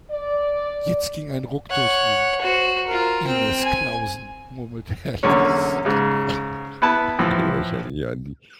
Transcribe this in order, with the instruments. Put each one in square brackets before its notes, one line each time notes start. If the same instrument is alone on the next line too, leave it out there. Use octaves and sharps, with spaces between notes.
[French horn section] D5
[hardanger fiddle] C#5 F#5
F#4 C5
F4 A#4
C4 G5
G#5
[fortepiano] B1 E2 D3 A#3 C#4 C#5
G#2 C#3
B3 E4 B4 A5
A2 E3 F3